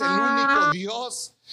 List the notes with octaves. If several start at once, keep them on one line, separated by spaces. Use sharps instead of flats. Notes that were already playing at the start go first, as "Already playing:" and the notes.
Already playing: C#4
C#4
D4